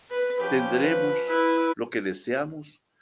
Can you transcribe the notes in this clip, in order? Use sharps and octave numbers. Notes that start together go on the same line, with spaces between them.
B4
F3 C#4 G4
B4
E4 B4